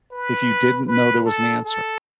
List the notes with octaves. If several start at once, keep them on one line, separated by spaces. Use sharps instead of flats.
B4
B4
A4
A4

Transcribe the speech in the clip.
if you didn't know there was an answer.